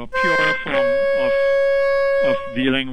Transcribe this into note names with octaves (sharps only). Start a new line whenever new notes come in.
C5
C#5